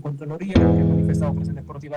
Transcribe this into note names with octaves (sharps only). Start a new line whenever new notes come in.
E2 G#2 E3